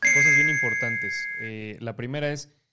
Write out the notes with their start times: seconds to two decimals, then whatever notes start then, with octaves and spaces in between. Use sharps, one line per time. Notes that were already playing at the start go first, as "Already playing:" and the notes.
0.03 G#6 C7 C#7